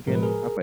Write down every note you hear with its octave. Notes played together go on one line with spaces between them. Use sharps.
A2 F3 G#3 A#4
B4
G#4 A#4